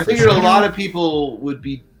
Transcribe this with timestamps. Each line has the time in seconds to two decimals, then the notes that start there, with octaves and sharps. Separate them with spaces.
0.19 C#3
0.25 A2
0.31 C#3
0.36 G#3
0.42 A3